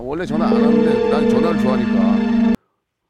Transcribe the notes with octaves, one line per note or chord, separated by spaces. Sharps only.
G#3 A#3 A5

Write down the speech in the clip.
원래 전화 안 하는데, 난 전화를 좋아하니까.